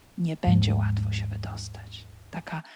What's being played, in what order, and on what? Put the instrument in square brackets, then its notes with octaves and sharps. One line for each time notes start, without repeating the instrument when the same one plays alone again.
[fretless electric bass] D#2 G#2 F3 G#3